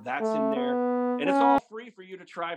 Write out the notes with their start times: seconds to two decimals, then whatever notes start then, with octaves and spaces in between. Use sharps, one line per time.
0.20 A3
0.56 B3
1.26 C#4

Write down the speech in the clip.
That's in there. And it's all free for you to try.